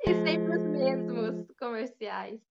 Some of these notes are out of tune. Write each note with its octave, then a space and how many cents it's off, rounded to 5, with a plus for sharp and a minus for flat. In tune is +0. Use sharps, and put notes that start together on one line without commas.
F3 +0 G#3 +35